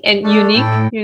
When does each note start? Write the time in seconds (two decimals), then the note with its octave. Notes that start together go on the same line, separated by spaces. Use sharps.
0.23 A3 D4 A4
0.54 A2 E4 A4 G5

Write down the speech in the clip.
and unique, you